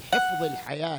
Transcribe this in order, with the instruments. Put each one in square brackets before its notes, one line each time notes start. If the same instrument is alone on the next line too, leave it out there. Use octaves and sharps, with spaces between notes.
[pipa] F#5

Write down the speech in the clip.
حفظ الحياة